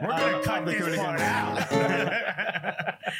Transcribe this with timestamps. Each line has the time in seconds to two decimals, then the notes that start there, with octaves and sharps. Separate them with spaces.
0.17 D#4 C5 C#5
1.18 E2 G#2 C3
1.71 C#3 A4